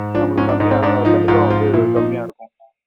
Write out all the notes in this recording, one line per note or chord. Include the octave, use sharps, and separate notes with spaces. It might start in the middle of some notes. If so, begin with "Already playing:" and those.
Already playing: G#2
F3 D4
G#2 C#4
D4
G#2 D#4
C4
G#2 D4
F3 D#4
G#2 F4
F3 F4
A#2 E4
F3 D#4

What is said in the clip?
நம்மளுக்கு கம்மியா கண்டிப்பா வந்து கம்மியா இருக்கும்.